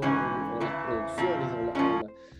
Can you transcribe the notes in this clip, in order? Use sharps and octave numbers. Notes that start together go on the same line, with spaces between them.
G#2 E3 C#4
E2 C#3 E3
A#2 F3 C4
G#2 F3 C#4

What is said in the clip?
o, las producciones o, o,